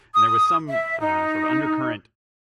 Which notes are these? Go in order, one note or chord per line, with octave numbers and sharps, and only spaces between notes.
D#6
E5
D#4